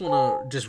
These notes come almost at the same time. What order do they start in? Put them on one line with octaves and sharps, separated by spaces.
A5 C5 G#5